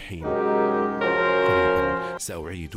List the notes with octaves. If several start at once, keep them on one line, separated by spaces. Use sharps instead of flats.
F#2 F#3 G#3 D#4 G4 A#4
F3 C#4 F#4 A#4 C5